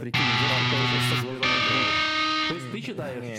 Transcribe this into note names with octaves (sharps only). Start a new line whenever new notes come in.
B2 G4
D#4 D5